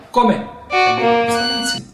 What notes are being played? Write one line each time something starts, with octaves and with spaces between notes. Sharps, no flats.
F#4 D5
A#3
F#6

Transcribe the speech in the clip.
Kome? Poslanici.